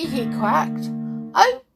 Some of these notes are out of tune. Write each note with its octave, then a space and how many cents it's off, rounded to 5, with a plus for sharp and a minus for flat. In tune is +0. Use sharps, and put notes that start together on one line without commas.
D#3 -40 A#3 -45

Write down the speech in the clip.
he quacked. Oh